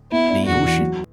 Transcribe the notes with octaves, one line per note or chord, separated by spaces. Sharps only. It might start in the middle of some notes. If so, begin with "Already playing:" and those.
B3 E4
D4
E2 F#4
E3
F#3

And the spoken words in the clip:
理由是。